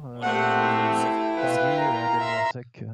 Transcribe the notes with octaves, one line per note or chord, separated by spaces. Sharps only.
A3 C4 G4 F#5
E4
E3 F4 B4 G5
A#4 A#5
E5 C6